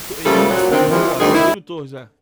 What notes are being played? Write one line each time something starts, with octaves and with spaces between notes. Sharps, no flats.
A#2 C#3 F3 G3 A3 A4
A#2 F#3
A#2 D3 D#3 C4
E3 F3
D2 G2 D#3 C4 G#4
E4